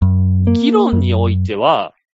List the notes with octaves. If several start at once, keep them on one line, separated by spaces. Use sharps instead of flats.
F#2
A#3
F#2